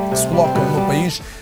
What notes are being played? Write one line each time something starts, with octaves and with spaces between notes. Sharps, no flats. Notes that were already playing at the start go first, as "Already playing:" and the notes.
Already playing: G3 A3
C3
G3
C4
B2 G3 B3
G3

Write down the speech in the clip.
que se colocam no país